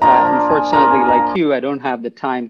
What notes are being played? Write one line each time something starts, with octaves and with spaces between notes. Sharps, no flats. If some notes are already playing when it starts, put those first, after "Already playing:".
F3 A#3 D4 A#5
A#5
G#5
A#3 F4 A#4 A#5
G#5
A#5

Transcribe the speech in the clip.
Uh, unfortunately, like you, I don't have the time.